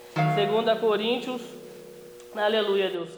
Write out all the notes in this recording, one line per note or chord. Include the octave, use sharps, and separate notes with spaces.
D#3 F#3 A3 C#5 F5